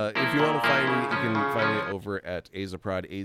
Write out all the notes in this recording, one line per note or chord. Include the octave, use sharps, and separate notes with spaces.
F3 A#3 E4
A#2
F3 A#3 E4
C#3
F3 C#4
C#3
F3 C#4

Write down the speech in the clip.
uh, if you want to find me, you can find me over at Azaprod, A